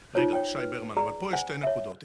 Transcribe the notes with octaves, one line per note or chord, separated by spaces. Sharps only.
D#4 F4 C5 C#5
C#5 G5
B4
G#4 D5 A#5
C5 F#5 G#5
C#5 E5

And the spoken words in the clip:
רגע, שי ברמן, אבל פה יש שתי נקודות.